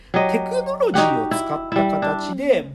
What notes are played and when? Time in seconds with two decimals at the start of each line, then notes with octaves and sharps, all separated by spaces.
0.14 F#3 G4 D#5
0.94 D#4 F#4 G4 F#5
1.31 E4
1.72 G3 E4
2.02 D4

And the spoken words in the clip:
テクノロジーを使った形でうん。